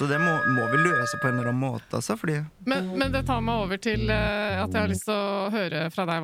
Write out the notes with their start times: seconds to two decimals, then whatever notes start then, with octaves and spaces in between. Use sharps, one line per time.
0.12 D5 D#6 G#6
2.74 F#3
3.04 F1
3.93 A#1
4.50 F#2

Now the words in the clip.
og det må, må, vi løse på en eller annen måte, altså, fordi men, men, det tar meg over til eh, at jeg har lyst til å høre fra deg